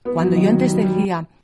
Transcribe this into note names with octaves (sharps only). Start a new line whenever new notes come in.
B3
F#3
D#3
F#3
G3
G3